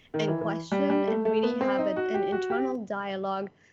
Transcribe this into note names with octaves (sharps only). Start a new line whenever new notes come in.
D#3
E3
E3
G3
G3
A3
A3
B3
C4
D#4
F#4
G4
F#4
G4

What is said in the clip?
and question and really have a, an internal dialogue